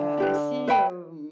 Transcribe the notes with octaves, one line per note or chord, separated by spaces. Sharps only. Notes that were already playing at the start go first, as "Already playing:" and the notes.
Already playing: D3
E4 G4 B4
B4 E5 G5 B5